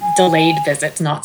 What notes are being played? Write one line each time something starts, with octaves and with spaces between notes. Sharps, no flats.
G#5